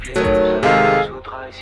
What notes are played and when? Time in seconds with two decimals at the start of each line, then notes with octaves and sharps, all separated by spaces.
0.16 D#3 F#3 A3
0.63 C3 D#3 G#3 G#4 A4 F5